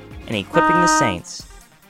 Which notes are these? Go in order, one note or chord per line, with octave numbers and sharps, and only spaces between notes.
D#4